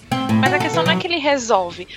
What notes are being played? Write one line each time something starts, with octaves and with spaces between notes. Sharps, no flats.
C4
A2
F#4
A4
E3
F#3